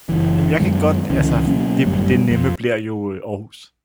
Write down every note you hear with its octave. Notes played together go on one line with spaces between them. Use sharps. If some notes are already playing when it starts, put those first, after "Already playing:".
F#1 E3
F#2 D#3 F#3 G#3
C#2 D3 E3 C#4
B2 F#3 A#3 C#4
G1 F#2 A2 G3
F2